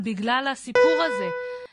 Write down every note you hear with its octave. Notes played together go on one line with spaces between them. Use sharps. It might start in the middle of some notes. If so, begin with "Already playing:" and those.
B4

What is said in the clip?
בגלל הסיפור הזה.